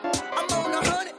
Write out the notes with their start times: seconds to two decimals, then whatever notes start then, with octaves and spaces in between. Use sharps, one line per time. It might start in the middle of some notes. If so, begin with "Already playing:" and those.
0.04 D4 E4 F4 C#5 F5 A5
0.18 F#5 B5
0.32 C5 C#5 D#5 B5 C6 D6
0.52 C#3 A3 D#5 E5 C#6
0.64 D#4 F#4 C5 F#5 C6
0.81 D2 F3 A3 G#4 B4 C#5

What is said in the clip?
I'm on a